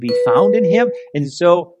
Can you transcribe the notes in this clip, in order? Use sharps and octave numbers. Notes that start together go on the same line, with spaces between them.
B4